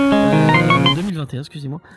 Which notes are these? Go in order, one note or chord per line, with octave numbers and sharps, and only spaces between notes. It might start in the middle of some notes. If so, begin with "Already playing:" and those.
Already playing: C#4
G#3
D#3
A#5
F3 C6
C#6
C#3
C6